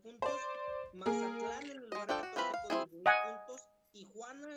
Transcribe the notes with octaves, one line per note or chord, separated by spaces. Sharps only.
C5 D5
A#3 G#4 A#4
G#3 D#5
F3 D4 A4 G5
F#4
E3 C4 F4 B4 B5
F5
C4 D#4 E4 G#4
D#5 F#5 G#5